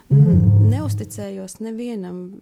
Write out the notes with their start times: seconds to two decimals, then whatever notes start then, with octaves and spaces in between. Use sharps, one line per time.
0.11 C#3
0.18 D3
0.26 F3
0.33 G2
0.40 G#2